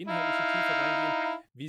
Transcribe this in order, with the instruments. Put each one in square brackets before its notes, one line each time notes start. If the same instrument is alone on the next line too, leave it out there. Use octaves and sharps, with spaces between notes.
[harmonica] D#4 E4 F5